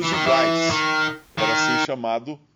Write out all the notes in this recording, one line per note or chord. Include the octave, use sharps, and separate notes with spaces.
E3
D#3
E3
D#3
D#3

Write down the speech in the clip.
os iguais. Era assim chamado